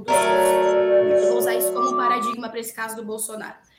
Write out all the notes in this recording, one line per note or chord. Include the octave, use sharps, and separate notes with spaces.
F#3 A3 A#4 D5
D6